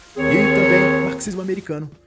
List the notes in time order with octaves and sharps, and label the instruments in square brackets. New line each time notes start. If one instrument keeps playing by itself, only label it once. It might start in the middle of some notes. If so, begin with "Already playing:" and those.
[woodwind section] D#2 D#3 C4 G#4 C#5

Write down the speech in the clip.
e também Marxismo Americano,